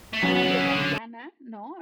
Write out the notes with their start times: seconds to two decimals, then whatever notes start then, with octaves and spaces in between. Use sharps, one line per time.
0.13 A3
0.22 F#3 B3 C#4 F#4
0.35 B3
0.42 D3
0.48 E3
0.60 C#3
0.73 D3